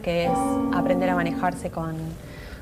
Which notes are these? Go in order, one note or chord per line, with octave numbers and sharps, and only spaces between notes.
C3 A#3 C#4 B4 G5